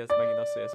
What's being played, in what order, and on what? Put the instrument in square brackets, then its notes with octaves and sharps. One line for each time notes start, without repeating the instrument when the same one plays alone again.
[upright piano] D5